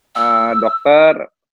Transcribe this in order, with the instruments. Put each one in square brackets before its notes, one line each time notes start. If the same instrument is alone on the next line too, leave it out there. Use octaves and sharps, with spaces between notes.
[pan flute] E6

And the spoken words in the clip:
uh, dokter,